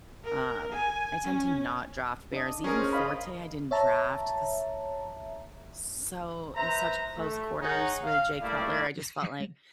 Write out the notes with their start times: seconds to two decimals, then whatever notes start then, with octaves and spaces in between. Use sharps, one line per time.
0.24 A#4
0.72 G#5
1.25 C#4
2.33 D4 D#5
2.64 C#4 G#4 A#4
2.77 C5
2.93 D#5 F5 B5
3.71 C#5 E5 A5 A#5
6.56 B4 C5 E5 A#5
7.17 A3
7.60 D#4 G#4 C#5 F#5 A#5
8.03 F5
8.42 G3 A3 A#3 E4 D5 F5